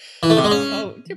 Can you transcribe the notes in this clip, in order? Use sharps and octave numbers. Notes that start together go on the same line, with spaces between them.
E3
A3
C3
G#3
C#4